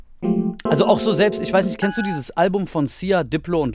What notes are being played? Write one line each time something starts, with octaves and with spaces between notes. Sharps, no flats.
F3 F#3 G#3 A3 F4 G4
A3 A#3 F#4 G#4 C5 E5
G#5 F#6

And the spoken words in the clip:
Also auch so selbst, ich weiß nicht, kennst du dieses Album von Sia, Diplo und